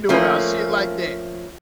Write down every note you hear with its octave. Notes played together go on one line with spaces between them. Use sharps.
F3 A3 A#3 C#4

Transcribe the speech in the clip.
knew about shit like that.